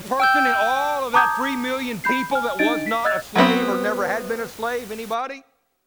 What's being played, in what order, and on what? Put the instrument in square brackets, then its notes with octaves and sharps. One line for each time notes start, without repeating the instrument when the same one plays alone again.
[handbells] G5 E6 G6
[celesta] A5 A#5 D6 D#6 G6 G#6
B5 G6 C7
G#5 F6
D4 D#4 D#5 A6 D7
B6
D#5 E6 F#6 G#6 A6
[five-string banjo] F#3 G3 B3 C4